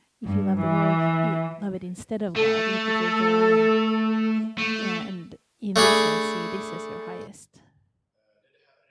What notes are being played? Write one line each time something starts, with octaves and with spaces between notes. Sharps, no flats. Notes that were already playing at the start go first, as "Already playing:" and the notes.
G2
E3
A3 A4
A3
A3 D4 G#4 B5